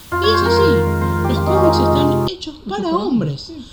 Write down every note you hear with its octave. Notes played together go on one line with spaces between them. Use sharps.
F2 F4
G#3 C#5
C5
F2 A#4
D#3 C5
D#3
G#3
F2 C5
D#3
G4
F2 F4
F2 D#4
C#4
G#3 D#4
G#3
C3
C3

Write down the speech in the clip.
Y es así. Los cómics están hechos para hombres.